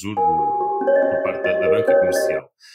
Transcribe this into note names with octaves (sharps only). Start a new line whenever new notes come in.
A#4 G#5
G4
G4
C#4
C#5
D#5
C#4 E5
G4
G4 D#5
A#4
C#4 C#5
G4
D#5